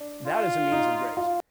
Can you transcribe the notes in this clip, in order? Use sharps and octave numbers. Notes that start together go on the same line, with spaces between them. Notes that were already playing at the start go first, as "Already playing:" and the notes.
Already playing: D4
F4
D#4
F4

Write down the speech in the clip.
that is a means of grace.